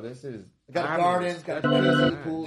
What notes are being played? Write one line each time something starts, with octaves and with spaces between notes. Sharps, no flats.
D3 B3 C5 E5 F#6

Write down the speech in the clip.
This is. I got I a garden, got a jacuzzi, outside. pool.